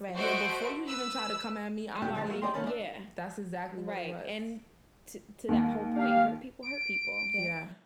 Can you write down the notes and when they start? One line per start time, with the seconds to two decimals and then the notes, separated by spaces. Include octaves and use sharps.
0.15 A3 F#4 C5 D#5 D7
0.86 B4 E6
2.02 E2 B2 D4 G4 G5
2.15 D2 D3 F3 G4 A5
2.27 A3 A#3 F#4
2.42 C2 G4 D5 D#5 G5 C6
2.54 C2 D#3 A#3 C#4 A4 B5
2.66 D4 D5 E5
5.49 D#2
5.95 G4 F5
6.63 D7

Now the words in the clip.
Right. Yeah, before you even try to come at me, I'm, I'm already be, yeah. That's exactly right. And to, to that whole point, hurt people hurt people. Yeah. yeah.